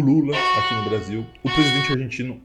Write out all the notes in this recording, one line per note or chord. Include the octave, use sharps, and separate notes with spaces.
F#4
F#4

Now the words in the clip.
Lula, aqui no Brasil, o presidente argentino